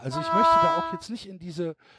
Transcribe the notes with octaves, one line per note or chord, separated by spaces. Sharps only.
E4